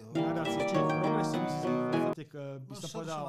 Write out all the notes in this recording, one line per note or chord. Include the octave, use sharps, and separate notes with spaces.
E3 G3 A#3 F5
E3 G3 A#3 E5
D5
D#3 F#3 A#3 C#5
G5
D#3 F#3 A#3 G5
B2 F#3 B3 F#5
B2 F#3 B3
E3 G#3 B3 G#5